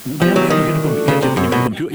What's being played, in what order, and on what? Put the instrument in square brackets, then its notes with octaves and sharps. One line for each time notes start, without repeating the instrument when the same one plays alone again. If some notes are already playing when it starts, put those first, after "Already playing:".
[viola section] E3 G3 B3 E4 G4 [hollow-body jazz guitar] F3
[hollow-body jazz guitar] F#3
D#3
[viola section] A3 D4 F#4 A4
[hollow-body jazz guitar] C#3
C3
[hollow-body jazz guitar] F#2 [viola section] C4 A#4 C#5
[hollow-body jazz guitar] B2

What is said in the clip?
Ah ja, maar je hebt nog geen computer. Jij kunt niet met de computer.